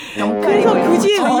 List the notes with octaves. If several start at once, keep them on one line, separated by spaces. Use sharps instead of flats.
G#2
B2 D3 F3 G3 A#3 C4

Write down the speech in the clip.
병팔이 그래서 뭐 굳이 거.